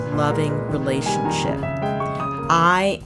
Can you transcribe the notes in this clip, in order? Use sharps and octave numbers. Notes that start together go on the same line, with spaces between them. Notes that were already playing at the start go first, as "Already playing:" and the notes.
Already playing: A#2 B4
A#2
G#3 A#4
G#3 B4
D#3
A#3
G3 G#5
D#3 A#5
C#3
C#3 E5
G#3 G5
G#3 C#6
C#3 D#6
A#3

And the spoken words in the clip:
loving relationship. I